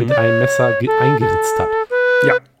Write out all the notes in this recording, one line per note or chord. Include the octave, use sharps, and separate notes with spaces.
D5
C#5
A4
A4
B4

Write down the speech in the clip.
mit einem Messer eingeritzt hat. Ja.